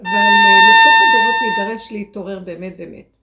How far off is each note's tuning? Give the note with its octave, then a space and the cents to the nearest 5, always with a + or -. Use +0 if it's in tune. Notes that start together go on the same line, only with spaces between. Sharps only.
A5 +45